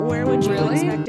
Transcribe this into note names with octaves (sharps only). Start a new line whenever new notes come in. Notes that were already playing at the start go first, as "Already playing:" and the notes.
Already playing: D#3
G#2
C3 G3 C4 G4
C3
D3 D#3
D3